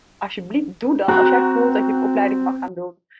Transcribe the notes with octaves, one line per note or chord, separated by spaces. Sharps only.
C4 F#4 A#5 F#6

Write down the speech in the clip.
alsjeblieft, doe dat. Als jij voelt dat je een opleiding mag gaan doen,